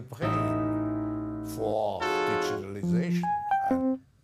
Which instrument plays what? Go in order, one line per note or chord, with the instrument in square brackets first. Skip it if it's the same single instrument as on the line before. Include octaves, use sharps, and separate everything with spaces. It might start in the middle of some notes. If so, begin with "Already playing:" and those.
[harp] A1 D#4 E5
[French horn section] F2 D#4 G#4 [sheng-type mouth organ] F4 C#5 F#5 [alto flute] F#4 [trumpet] A4
[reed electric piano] F3
G#5
G5
C4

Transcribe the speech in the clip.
brain for digitalization. And